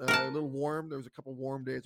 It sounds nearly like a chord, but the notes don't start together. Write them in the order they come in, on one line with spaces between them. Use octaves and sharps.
A#4 F#5 A5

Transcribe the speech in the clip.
Uh, a little warm. There was a couple warm days.